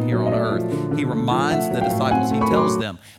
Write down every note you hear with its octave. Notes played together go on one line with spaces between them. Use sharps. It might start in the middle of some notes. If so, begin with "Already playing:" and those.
Already playing: A#2 B3 D#4
F#3
D#5
A3 D5 E5
F3
D3
D3
A3
F3
A3 E5 F#5
F#3
F5 G5
A2
C4 F#5 G#5
A3
B5 C#6
F#3
C6 D6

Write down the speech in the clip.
here on earth, he reminds the disciples, he tells them,